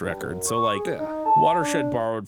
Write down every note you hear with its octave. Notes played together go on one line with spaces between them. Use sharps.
G2
F#2
C#6
G#4
D#4
A5
D4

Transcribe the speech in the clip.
record. So like Yeah. Watershed borrowed